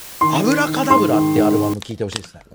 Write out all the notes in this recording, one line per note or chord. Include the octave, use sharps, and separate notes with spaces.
D#3 C6
D#3
D#3
G#2 C6
D#3
G#2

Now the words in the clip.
アブラカダブラっていうアルバム聴いてほしいですね。